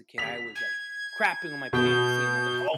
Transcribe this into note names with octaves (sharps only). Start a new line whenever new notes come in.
B6 F7
G#6
B2 G6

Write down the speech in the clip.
a kid. I was like crapping on my pants seeing. I was like, oh